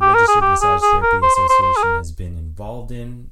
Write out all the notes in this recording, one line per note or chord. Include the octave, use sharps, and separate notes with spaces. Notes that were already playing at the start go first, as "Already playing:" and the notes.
G4
A#4
G#4
G4
G#4
G#4
A#4
C5
C5
C5
C5
G#4
A#4